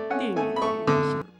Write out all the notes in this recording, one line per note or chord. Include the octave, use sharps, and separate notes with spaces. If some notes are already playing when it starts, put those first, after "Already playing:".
Already playing: A3 D5
C#4 F#5
A3 G#5
B5
A3 C#6
D3 D6